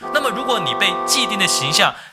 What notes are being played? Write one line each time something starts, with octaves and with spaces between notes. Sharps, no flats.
F3 A3 B3 G4